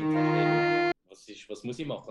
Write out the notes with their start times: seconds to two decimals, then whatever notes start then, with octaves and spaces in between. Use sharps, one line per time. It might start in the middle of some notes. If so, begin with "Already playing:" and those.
Already playing: D#3
0.16 F4